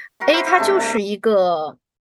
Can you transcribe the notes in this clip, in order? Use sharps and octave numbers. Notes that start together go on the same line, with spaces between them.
F#4 A#4 C6 C#6
D#4 B4 C5 E5
E5 C#6
C3 G#3 A3 D4
A3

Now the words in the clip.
A 他就是一个